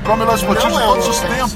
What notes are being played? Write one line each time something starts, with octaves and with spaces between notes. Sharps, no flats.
D3 C5
C5
F3 C4
D5
D3 D5
A#4
C5
F3 C4